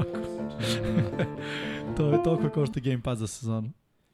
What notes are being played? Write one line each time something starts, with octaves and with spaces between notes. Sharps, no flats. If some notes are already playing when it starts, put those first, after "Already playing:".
Already playing: F3
A3
D2
F3
D2
D3
D3
D2
A#2
F4
A3